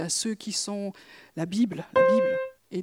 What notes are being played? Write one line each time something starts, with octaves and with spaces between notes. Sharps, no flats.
C5